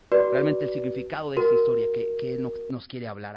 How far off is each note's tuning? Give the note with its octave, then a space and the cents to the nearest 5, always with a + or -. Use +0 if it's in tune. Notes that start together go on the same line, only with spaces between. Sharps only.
F#4 +30 B4 -15 D5 -5
F#4 +0 A#4 +0